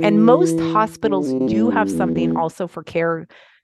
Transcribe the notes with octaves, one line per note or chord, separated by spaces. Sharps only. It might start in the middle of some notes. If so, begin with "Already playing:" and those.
Already playing: E3
D3
C3
C3
A2
G2
E2
E2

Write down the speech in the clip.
And most hospitals do have something also for care